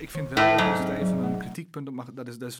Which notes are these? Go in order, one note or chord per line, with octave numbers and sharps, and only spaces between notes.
D#3
A2 A3
G#2 F#3
C4
F#3
A3